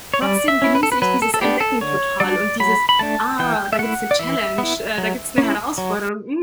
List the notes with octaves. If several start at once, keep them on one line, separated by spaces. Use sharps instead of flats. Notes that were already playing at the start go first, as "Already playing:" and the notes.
C#5
G3 D5
E5
C#4 E4
B4
A4
B4
F#3 B4
A4
A4
B3 D4 G4
A4
D3 C#5
G3 D4 D5
F#3 B5
B5
A3 D4 A5
E3 G5
E5
A3 E4 F#5
D5
E3 E5
B3 E4
F#3
C#4
E4
F#3